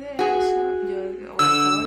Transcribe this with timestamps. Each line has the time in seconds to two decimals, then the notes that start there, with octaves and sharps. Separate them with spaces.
0.19 F#4 G#4
1.39 D3 E6